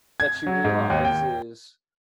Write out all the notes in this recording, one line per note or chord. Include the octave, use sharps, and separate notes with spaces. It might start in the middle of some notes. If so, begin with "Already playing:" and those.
G#6
F#3
G#2
D#2
G5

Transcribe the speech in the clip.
that she realizes